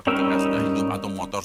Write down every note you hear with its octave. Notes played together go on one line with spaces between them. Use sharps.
G3 C#4 D#4 A#4 E6